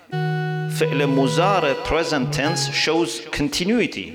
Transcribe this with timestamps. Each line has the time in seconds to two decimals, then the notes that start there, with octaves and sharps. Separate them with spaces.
0.12 D#3 F#4
0.85 B4
2.22 D3
2.46 C#3 G#5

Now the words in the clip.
فعل مضارع present tense shows continuity.